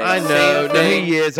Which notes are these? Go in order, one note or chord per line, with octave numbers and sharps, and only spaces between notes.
D4 E5
C#5
E3 D5
E3 D5
B3 E5
D4 D5
B2 C#5